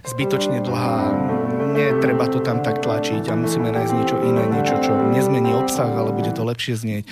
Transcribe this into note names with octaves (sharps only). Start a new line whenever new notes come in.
C5
G3
D4
G3
G2
C4
G2
D3
A3
A3
A3
A3
C3
C4
C3
C3
D3
A3
D4
A4
E3
E3
A3
E3
G4
C4
C4
G3
A3
D3
C4
C4
G3
G3
G3
C4
G4
D3
G3
D3
E3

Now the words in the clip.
zbytočne dlhá, netreba to tam tak tlačiť a musíme nájsť niečo iné, niečo, čo nezmení obsah, ale bude to lepšie znieť.